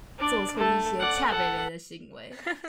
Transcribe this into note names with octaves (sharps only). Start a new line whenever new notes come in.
D4 D5
A3 A4
D5 F#5
A4 F#5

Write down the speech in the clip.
做出一些恰北北的行为。